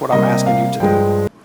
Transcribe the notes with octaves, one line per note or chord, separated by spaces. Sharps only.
C3 G3 A#3 D#5
F5
G2 F3 G#3 G5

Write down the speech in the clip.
what I'm asking you to do.